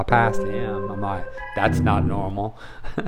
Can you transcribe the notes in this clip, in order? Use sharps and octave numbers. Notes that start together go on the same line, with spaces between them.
G3 C5
C5
G#5 B5
F2 B2 D#3